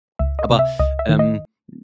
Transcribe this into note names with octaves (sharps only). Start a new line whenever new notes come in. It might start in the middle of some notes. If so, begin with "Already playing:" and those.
C#2 E5
D#5
C3
E5
C#2 D#5
E5
D#3
D#5